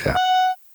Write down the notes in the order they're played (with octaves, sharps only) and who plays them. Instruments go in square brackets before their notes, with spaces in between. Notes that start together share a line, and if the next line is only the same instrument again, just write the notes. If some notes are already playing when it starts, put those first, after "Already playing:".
[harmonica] F#5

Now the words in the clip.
Yeah.